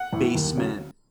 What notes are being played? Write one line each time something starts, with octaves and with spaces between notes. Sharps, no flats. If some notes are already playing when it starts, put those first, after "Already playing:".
Already playing: F#5
A2 E3
D#2
C#3 F#3